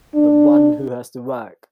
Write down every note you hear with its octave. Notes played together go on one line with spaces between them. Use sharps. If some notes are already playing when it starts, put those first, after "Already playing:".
D4